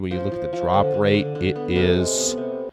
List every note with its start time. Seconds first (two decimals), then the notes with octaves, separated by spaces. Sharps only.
0.11 F3 C5
0.32 F3
0.53 F3
0.74 D3
0.94 D3
1.14 D3
1.35 D3
1.56 B3
1.76 C3 A4
1.96 G#3
2.17 B3
2.37 C3